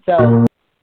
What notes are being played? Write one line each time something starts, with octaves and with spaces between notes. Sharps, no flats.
A#2 A#3 F#4